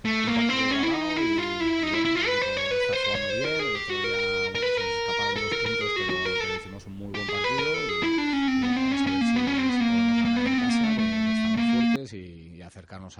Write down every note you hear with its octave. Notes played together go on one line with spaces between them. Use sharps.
A3
A#3
C4
C#4
E4
D#4
E4
F4
E4
D#4
E4
E4
F4
B4
C5
C#5
B4
C5
C#5
C5
A#4
G#4
G4
F#4
A#4
A#4
B4
A#4
A4
A#4
A#4
G#4
F#4
F#4
A#4
A4
G4
G#4
B4
A#4
A4
G#4
E4
D4
C#4
C4
B3
C4
C#4
C#4
A#3
B3
C#4
C4
B3
A#3
A#3
B3
C4
B3
A#3
A3
A3
A#3